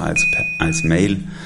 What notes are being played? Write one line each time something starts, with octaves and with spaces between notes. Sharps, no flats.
D#7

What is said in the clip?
als, als Mail,